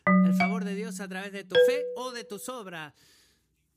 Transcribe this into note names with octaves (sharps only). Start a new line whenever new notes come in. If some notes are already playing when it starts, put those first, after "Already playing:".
F#3
F5
B4